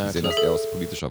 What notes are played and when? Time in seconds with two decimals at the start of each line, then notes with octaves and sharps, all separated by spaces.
0.24 G#4
0.31 E5
0.37 A4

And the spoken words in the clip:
Ja, sehen klar. das eher aus politischer